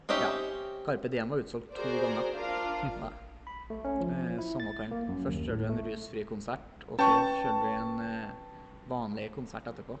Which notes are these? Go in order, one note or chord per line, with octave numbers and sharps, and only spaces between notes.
C4 C#4 D#4 G4 E5
F#4 G#4 A#4 C5 D5
D4 F4 A#4 F5
B5
A3
C#4
F3
E4
A6
A#3
F#2
D#2
A2
A3
C#4 B4 G5 A5 C#6